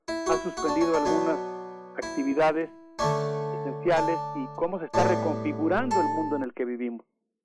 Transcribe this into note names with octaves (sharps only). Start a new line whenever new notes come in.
E4
F#4
E4
F#4
D4
C#4
D4
B2 F#3 B3
E4
D3 A3 C#4 D4
D4
A2 G3 B3 D4
A4